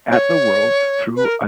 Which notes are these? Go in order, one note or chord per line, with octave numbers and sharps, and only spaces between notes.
C#5
B4
A#4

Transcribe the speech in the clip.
at the world through a